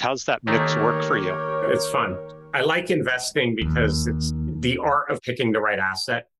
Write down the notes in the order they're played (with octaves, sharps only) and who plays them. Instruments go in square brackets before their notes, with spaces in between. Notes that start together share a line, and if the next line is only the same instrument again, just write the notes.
[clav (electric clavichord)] D#3 A3 A#3 [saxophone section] G4 A#4 C#5
[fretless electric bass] D#2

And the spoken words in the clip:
How's that mix work for you? It's fun. I like investing because it's the art of picking the right asset.